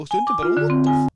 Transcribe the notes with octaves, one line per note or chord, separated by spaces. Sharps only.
G#5
D6
F4
D3
C4
G#5